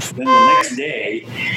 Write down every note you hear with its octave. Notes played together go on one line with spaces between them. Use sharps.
C5